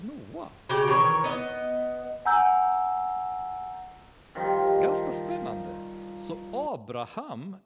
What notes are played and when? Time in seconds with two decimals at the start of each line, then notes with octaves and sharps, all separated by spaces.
0.69 C#3 F#4 G4 G5
0.88 D#3 E3 C#5
1.24 B3 D#5
2.25 F#5 G#5 A#5 E6 G6
4.35 D#3 F3 G3